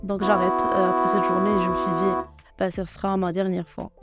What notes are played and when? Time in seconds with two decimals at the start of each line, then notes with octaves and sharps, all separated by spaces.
0.21 B3 E4 F#4